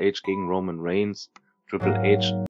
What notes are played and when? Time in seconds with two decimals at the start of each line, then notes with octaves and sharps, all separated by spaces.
0.24 B5
1.80 G#2 F#3 A#3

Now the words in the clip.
H gegen Roman Reigns. Triple H